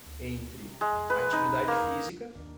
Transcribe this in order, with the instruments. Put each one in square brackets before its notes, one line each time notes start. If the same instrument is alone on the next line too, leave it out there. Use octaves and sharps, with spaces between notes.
[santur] G#3
B4
D#4
A#3